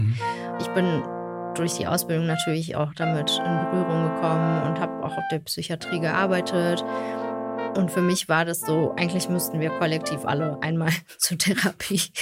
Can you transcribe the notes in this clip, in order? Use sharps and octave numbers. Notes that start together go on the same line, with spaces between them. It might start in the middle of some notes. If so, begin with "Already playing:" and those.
A#2 F3 A#3 A#4
A#4
F5
E3 A3 C4 F5
G5
F5
G5
A#2 A3 C4 F5
F5
D5
C5
A#4
A#4
C5
A#2 A3 C4 A4
A#4
C5
D5
E5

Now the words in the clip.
Mhm. Ich bin durch die Ausbildung natürlich auch damit in Berührung gekommen und habe auch auf der Psychiatrie gearbeitet. Und für mich war das so, eigentlich müssten wir kollektiv alle einmal zur Therapie,